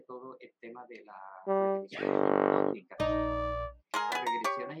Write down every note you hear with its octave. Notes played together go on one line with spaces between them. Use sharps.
G3
G1
A#1 D#4 D5
G#3 G#4 A#4
B3 G#4
A#5
G4 C#5